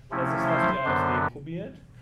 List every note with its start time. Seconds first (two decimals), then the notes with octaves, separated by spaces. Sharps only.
0.11 C3 F3 A3 C#4 E4
0.48 C5 C6
0.85 F#2 D3 F#3 B3 D4